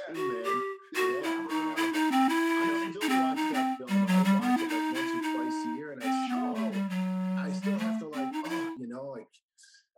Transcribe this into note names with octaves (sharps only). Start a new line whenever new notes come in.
F#4
G4
F#4
E4
D#4
E4
D#4
C4
E4
D#4
C4
D#4
C4
G3
F#3
G3
B3
E4
D#4
E4
D#4
C4
B3
A3
G3
F#3
G3
A3
C4
D#4
D#4
E4